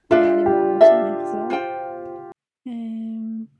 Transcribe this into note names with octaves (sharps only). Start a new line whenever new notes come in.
D4 F4 A4 E5
G4
D4 A4 E5
F4 C5 G5